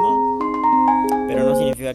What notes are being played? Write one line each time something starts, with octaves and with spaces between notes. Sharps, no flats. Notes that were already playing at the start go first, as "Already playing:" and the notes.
Already playing: G#4 A#5
C4
D#4 C6
C6
A#5
C4
G#5
G#4
G#5
A#3 C5